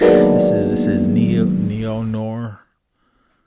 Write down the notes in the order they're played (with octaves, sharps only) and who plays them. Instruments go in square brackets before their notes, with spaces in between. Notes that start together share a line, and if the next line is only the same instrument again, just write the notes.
[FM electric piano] D#3 F#3 G#3 A#3 B3 D4